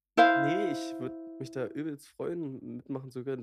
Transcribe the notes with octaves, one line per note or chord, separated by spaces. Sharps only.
E4 C5 F5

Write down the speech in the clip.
nee, ich würde mich da übelst freuen, mitmachen zu können.